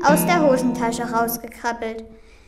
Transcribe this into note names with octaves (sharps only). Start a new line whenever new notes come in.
D#2 F3 G#3 B3 A5 A#5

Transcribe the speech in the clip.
aus der Hosentasche rausgekrabbelt.